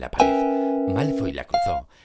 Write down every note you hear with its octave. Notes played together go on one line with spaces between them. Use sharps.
C#4 A#4 B4 E5 G5 G#5
F5